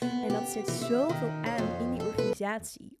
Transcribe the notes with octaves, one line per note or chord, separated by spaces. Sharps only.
B3
G4
E3
E5
D#3
C#5
F2
A4
B4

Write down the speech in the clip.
En dat zet zoveel aan in die organisatie.